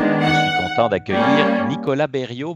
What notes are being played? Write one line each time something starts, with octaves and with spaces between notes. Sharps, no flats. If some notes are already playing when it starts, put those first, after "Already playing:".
Already playing: D#3 G#3 B3 D4
F#5
G3 A#3 C#4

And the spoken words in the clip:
Je suis content d'accueillir Nicolas Berriot.